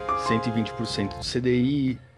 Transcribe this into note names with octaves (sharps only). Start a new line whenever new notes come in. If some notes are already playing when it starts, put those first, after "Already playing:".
Already playing: G#4 C5 F5 G#5
D6
C6
F4 A4 C5 F5 G#5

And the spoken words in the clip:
120% do CDI,